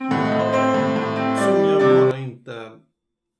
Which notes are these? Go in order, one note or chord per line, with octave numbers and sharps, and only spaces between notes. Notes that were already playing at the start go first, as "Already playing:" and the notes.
Already playing: C4
A2 F#5
D#5
A2
C5
C4 C5
A2
A2
C4
G3 D5
G3
C3 D5